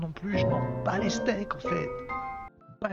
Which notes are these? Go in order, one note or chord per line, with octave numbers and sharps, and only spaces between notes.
F1 A#1 F#2 F#3 A#6
B1 C5 A5 B5
D2 A#3 C5 D5 G6
C5
C3 B4 D#6 B6 C#7
G5 C6 D#6 C7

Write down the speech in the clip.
non plus. Je m'en bats les steaks en fait. Bats